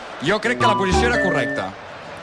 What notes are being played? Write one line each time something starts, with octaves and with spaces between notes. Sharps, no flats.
B2
A#2 B5 D6
D2 G#2 F#4 G5
C#3 D5 E5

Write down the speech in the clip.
Jo crec que la posició era correcta.